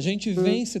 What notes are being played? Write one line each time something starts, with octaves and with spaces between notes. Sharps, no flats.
F#3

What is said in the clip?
gente vence